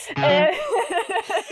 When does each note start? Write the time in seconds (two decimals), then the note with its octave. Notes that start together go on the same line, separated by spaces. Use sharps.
0.17 C#3
0.29 F#3